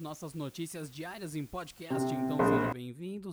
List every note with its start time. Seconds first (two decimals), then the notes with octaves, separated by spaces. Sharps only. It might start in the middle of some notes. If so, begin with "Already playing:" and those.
1.90 C3
2.39 A#1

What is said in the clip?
nossas notícias diárias em podcast, então seja bem-vindo,